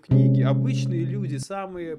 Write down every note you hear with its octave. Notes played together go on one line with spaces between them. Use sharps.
C3 G#3 C#4